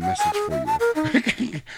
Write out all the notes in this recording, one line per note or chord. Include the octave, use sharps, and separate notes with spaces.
F#5
G#5
G#4
E5
A5
A#4
D#4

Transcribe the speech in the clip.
message for you."